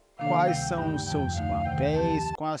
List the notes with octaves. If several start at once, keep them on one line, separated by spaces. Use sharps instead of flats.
C3 D#3 A#3 D4 A4 F5
D2 C3 G3 G5
G2 D3 A3 D#4
F2 C3 F3 G5
D2 D3 A3 D#4 F5
D2 C3 D#3 G5
F3 C4 G4 A5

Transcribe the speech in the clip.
quais são os seus papéis, quais